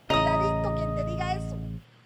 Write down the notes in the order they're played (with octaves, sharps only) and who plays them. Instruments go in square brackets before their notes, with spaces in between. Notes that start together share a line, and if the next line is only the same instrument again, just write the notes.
[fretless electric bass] A1 C#3 [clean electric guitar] D#5 [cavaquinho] A#5 D#6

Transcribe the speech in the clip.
cuidadito quien te diga eso.